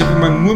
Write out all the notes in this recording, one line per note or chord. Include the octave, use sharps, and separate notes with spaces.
D2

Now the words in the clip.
habe immer nur